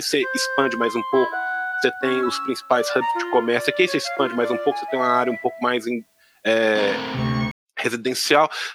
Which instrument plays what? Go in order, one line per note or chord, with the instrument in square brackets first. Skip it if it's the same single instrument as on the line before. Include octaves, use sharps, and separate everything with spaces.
[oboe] C5
C6
E4
F#5
F#5
C#4
E6
[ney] D5
A#5
F4
D5
C#5
F5
F4
D5
G#5
E5
E5
[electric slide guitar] A3 C4 A#4
[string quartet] D2 C#6 [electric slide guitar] C3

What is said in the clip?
você expande mais um pouco, você tem os principais hubs de comércio aqui, você expande mais um pouco, você tem uma área um pouco mais em, é, residencial.